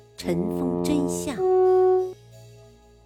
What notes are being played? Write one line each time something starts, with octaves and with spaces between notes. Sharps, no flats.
F2
F#4